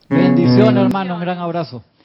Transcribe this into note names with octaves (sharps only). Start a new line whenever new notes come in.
C#3 B3 C4
B2 B3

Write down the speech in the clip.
Bendiciones, hermano, un gran abrazo.